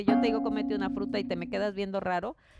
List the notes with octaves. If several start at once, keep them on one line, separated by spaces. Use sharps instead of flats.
B3 C#4 F5 G5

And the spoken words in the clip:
y yo te digo, comete una fruta y te me quedas viendo raro,